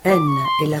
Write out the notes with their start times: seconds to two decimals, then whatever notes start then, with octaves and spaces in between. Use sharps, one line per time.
0.10 D6
0.28 C#6
0.45 C6